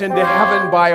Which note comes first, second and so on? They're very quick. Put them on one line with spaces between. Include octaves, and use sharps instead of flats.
C4 G4 F5 C5 C#5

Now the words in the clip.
into heaven by